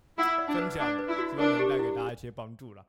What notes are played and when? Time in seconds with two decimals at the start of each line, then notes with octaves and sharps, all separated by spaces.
0.18 E4 F#5
0.38 D5
0.49 D4
0.59 B4
0.79 D4 D5
0.99 B4
1.08 E4
1.18 F#4
1.38 D4 A#4
1.59 G4
1.79 E4